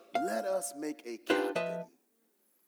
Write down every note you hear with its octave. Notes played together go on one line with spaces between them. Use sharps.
F5
D4 D#4 F4 G4 B4 C5
F3 B4 D#5 E5 A5